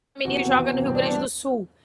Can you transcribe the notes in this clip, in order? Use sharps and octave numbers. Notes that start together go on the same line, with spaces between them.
E2 C3 E3 F#4
E2 C3 E3
G2 E3 C4
D4
D4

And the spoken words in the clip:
menina que joga no Rio Grande do Sul.